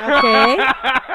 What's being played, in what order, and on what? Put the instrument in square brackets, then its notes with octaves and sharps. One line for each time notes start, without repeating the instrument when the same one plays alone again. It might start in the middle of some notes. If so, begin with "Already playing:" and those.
[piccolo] C#6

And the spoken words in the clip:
Ok.